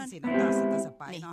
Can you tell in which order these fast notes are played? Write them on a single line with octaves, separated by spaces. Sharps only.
B3 E4 C4 G4 G#3